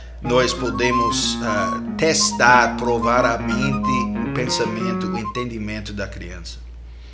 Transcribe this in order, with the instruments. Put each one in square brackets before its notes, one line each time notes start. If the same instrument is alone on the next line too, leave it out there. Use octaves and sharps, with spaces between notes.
[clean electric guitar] D#3 [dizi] G#5
[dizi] A#5
[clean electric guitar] F3 [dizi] C6
[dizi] C#6
[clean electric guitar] C3 [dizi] D#6
[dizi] F6
C#6
A#5
C6
[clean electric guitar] C3
A#2
[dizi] C6
C#6
[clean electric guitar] G#2
[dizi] C6
A#5
G#5
[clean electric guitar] C3
[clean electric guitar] A#2 [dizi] F#5
[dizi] F5
A#5
C6
[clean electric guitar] C3 [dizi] C#6
[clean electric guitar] A#2
[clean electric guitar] G#2 [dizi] F6
[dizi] F6
D#6
C6
[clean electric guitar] A#2
C#3
D#3
[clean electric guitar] F3 [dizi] A#5
[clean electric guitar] F3
F#3
[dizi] G#5
C6
C#6